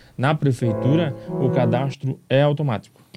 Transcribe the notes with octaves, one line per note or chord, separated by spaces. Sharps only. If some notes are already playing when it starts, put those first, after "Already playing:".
A1 A2 E3 F#3 C#4 C5
E3 F#3